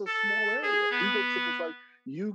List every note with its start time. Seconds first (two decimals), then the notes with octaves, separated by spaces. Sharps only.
0.07 A4
0.63 G#4
0.91 B3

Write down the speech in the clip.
a small area. Ego Trip was like, you